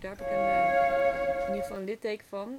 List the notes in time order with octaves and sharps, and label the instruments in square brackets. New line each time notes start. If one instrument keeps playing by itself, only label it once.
[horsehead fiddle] C#5 F5